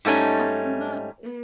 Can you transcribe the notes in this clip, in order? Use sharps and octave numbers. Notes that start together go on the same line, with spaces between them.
G#2 G3 A3 C#4 D#4